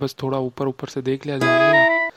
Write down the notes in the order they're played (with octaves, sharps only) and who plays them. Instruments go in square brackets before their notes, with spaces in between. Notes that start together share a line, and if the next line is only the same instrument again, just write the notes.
[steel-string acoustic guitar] E4 [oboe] G#4
[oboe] G#4
A#5
B5